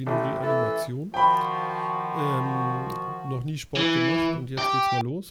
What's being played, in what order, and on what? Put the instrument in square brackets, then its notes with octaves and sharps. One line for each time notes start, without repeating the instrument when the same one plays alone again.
[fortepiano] A1 [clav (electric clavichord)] A3 [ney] G5
[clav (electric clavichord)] E3 [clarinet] A4 [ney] E5
[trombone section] D#3 F3 [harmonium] F#4 [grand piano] G5 B5
[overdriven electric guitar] E3
G4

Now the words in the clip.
wie eine Reanimation. Ähm, noch nie Sport gemacht und jetzt geht's mal los.